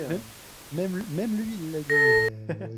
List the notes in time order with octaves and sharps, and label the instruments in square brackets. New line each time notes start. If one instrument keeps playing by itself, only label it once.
[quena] A4 [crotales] A#6